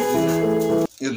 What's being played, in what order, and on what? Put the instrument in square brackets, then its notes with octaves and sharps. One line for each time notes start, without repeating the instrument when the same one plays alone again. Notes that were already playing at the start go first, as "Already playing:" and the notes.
Already playing: [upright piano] B3 [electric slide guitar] G#4
[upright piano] E3
A3
E3